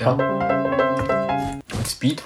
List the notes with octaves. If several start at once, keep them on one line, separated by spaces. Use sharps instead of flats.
C#3
C5 E5
G3
F5
C#3 C5 E5
C5
C4 C#5
C5 E5
C#3
G3 C5 E5
C#3 F5 G#5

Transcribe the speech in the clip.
Ja. und Speed.